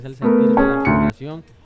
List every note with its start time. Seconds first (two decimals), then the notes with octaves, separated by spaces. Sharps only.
0.22 A3 B3 A#4
0.57 C#4 G#4
0.85 D2 C#7